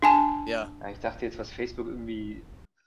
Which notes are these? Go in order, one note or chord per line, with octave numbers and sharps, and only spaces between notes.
D4 G#5 A5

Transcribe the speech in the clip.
Ja. ja. Ich dachte jetzt, was Facebook irgendwie